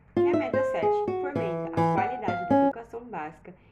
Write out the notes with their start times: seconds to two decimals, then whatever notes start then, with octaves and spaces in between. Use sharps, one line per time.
0.16 F4
0.33 E5
0.53 C5
0.82 G#4
1.08 F#4
1.36 E3
1.77 E3
1.97 F#5
2.28 F5
2.50 C#4